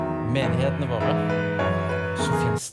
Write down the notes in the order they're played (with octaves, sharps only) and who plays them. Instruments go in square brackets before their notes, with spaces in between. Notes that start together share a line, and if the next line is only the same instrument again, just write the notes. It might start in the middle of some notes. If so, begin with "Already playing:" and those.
Already playing: [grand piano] E2 D#3 F#3 E5
F#2 E3
G#2 E3 E5
B4
F#2 E3 C#5
B4
E2 C#3 E3 A#4
G#4